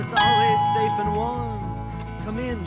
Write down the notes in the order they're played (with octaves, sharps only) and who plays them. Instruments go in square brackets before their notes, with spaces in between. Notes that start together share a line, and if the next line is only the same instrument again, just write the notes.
[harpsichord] G#5 B5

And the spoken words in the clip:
it's always safe and warm. Come in,